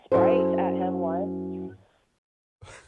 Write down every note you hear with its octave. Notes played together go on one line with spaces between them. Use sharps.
F#2 E4 A4 C5